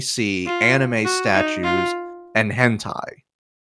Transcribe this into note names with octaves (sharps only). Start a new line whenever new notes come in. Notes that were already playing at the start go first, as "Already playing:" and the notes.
F4
F#4
D#4
F4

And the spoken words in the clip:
see anime statues and hentai